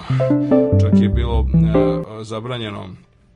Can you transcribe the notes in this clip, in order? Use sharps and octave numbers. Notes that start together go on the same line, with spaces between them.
C3
C5 E5
D4
C4 A4 D5
G2
G3
C2
C2
E3
D4 G4 C5